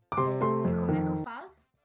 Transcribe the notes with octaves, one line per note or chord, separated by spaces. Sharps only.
D6
C3 C6
A3 C6
F2
D#3